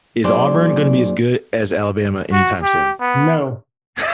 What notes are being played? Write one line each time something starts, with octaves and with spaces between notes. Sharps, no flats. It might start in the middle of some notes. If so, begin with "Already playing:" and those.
A#2 F#3 D#4 G#4 C5 D5
F#4
G4
B3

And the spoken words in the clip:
Is Auburn going to be as good as Alabama anytime soon? No.